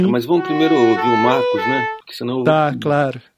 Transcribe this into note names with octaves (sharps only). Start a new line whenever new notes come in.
F#4
A4
B4
A4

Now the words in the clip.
Sim. Mas vamos primeiro ouvir o Marcos, né? Porque senão tá, vou, claro.